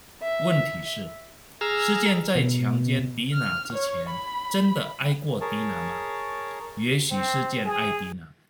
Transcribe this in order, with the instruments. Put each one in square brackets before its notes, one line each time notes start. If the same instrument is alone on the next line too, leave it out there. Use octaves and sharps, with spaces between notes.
[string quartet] E5
[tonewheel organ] G#4 A#5 E6 F6
B2
[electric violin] F6
C#5
B5
[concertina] G#4 A#4 C#5 A5
[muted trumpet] C4
G#4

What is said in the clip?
问题是，示剑在强奸迪娜之前，真的爱过迪娜吗？也许示剑爱迪娜，